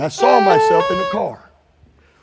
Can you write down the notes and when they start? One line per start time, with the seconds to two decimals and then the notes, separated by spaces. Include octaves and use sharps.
0.20 G4
0.50 A4
0.80 C#5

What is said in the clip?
I saw myself in a car.